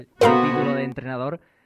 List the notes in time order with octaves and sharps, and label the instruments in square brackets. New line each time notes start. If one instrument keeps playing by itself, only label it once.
[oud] B2 A3 C4 [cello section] B3 F#4 [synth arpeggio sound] A#4 F5 A#5